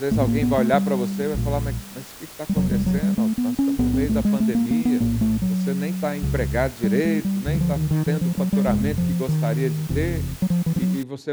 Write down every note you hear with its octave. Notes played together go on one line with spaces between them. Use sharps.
A1 A2 A3
B3
A#3
B3
A3
G3
A#1 A#2
G3
E1 E2 C3 F#3
G3
F#3
G3
A3
B3
C#4
B1 A2 B3
C4
A3
G#3
A3
A#3
A#3
B3
A#1 A2 A#3
A3
F#3
C#2 C#3
G3
G#3
G3
D2 D3
F#3
F3
D#3
D#3
E3
F3
F#3
G3
G1 F2 C3 G#3
F3
D#3
F1 E2 C3
F#3
F3
E3
F3
F#3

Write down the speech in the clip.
vezes alguém vai olhar para você e vai falar: Mas, o que está acontecendo? Nós estamos no meio da pandemia, você nem está empregado direito, nem está tendo o faturamento que gostaria de ter, e, e você